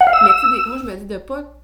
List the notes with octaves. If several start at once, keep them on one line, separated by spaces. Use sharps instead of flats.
F#5
F5
E6